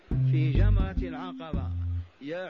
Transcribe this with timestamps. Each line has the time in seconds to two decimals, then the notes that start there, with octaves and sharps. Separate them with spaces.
0.11 C3
0.55 G1
0.80 F2
0.97 C4
1.53 F2